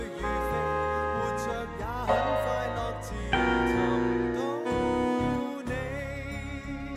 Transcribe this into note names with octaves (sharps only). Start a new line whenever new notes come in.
G#4 C5
C5 C#5 D#5 F5 F#5 A5
B2 F4 A#4 G5
B3